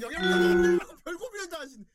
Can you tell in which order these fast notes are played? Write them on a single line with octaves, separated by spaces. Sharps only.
F#3 F#4 F4